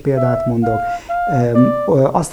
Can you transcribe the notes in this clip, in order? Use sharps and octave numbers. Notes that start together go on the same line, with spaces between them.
E5
F5
F5
D5